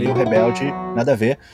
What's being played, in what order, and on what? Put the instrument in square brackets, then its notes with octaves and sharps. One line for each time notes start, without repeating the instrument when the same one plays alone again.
[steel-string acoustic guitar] F#2 G4
F#4
E4
F#2 F#3 F#4
E2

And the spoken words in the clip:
meio rebelde, nada a ver,